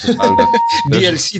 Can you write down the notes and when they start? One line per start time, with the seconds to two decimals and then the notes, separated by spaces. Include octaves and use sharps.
0.17 A#5